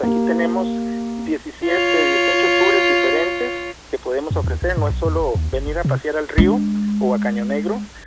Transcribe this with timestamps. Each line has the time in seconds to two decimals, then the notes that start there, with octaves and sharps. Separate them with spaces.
0.03 A#3 G4
1.65 F4 C#5
4.31 F2
4.44 D#2
4.62 A#1
4.77 G2
4.90 B1
5.05 E2
5.20 F1
5.35 D#2
5.53 G1
5.67 F#1
5.85 C3
6.38 G#3 D4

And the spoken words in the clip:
Aquí tenemos 17, 18 tours diferentes que podemos ofrecer. No es solo venir a pasear al río o a Caño Negro,